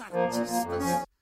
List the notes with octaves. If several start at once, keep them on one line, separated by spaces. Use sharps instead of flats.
F3 A#3
A#2
F3 A#3
F2
F3 C#4